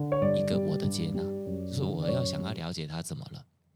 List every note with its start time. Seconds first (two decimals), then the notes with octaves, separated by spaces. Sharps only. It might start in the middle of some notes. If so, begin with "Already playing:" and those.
Already playing: D3
0.12 C#5
0.22 G2 D5
0.53 G3
0.84 G2
1.15 G3
1.46 F#2
1.77 D3
2.02 D5
2.08 F#2 C#5
2.39 G3